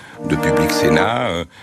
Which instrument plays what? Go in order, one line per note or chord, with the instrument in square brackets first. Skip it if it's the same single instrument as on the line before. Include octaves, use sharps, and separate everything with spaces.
[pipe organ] D#3 A#3 D4